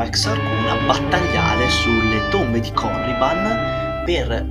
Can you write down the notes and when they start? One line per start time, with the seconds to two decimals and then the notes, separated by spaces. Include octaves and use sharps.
0.24 C#3 C#5
0.52 A2
0.80 C#3
1.07 D3 D5
1.36 E3
1.63 D3
2.74 C#3 E5
3.03 A#2
3.30 A2
3.58 G2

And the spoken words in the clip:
ex Arcun a battagliare sulle tombe di Corriban per